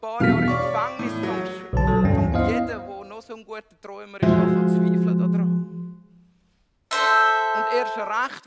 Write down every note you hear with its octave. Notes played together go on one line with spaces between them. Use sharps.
E2 G2 B2 F5 F6 B6
C#5 D5 C#6
A2
F#3
B1 D3 A5
F#3 A4
D2 G2 E3 C#4
B3 E4 C5 D#5 F5
F3 G#3 F4 F#4 C5 E5
A4 C5 E5